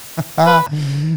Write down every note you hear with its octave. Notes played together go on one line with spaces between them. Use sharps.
B4